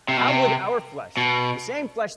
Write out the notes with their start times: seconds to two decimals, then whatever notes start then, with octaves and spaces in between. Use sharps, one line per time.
0.08 C3
0.17 B2
0.27 C3
1.17 B2